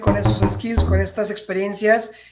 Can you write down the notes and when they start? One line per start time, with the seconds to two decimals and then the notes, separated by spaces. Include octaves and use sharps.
0.07 G#2
0.25 A2
0.42 G#2
0.77 E2
0.88 F2